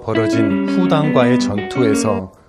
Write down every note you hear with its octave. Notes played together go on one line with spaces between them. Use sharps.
E4
C#4
G3
C#4
F#3
B3
B3
G2
F#4
C#4
A#3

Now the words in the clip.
벌어진 후당과의 전투에서